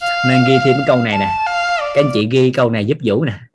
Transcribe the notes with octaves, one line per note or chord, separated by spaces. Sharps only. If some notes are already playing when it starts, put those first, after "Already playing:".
Already playing: F5
A5
F5
D5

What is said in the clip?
nên ghi thêm cái câu này nè. Các anh chị ghi câu này giúp vũ nè.